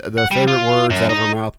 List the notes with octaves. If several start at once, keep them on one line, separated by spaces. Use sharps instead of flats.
F#5
G3
F4
F#2
D#4